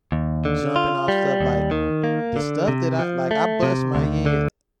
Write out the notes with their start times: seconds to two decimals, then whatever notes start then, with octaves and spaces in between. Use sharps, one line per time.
0.12 D#2
0.45 D3
0.76 F4
1.08 G3
1.41 D#2
1.71 D#3
2.04 A#3
2.36 D3
2.68 C3
2.99 F3
3.31 A3
3.63 C3
3.95 D2
4.26 D3